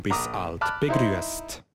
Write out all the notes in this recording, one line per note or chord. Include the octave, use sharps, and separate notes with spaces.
A#1 A#5 D6 D#6
A5 B5 D6 F6 F#6
D#4 E4 C5 C6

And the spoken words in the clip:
bis alt begrüßt.